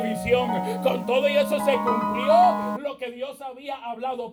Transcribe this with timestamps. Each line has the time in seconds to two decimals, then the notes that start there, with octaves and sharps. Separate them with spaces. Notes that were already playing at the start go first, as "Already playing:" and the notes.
Already playing: F#3 D#5 F#5
0.41 G#5
0.48 F#5 A#5
1.04 G#3
1.59 G#5 B5
1.73 A#5 C#6
1.87 B5 D#6
2.01 B5 D#6
2.15 C#6
2.23 D#6
2.30 A#5 C#6
2.43 G#5 B5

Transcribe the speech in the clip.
visión. Con todo y eso se cumplió lo que Dios había hablado.